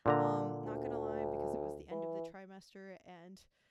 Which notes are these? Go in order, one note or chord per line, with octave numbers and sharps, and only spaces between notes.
A#2 D3 D4 A#5
D2
E3